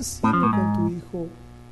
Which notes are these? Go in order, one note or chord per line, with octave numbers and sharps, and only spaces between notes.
A2
F3
A2
G#2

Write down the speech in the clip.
haciendo con tu hijo?